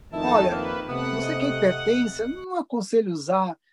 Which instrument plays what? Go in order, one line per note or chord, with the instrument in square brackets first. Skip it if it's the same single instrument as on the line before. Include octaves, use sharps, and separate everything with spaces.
[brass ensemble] F2 A#2 D#3 [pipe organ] A3 D#4 A5 [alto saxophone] E4
[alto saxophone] A#3 [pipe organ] B4
[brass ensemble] C3 A3 [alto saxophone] B3 [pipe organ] F#5
[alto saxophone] D#5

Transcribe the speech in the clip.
olha, você que é hipertensa, não aconselho usar